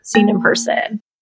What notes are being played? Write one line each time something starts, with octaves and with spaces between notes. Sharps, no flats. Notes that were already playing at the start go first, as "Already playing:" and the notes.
A#3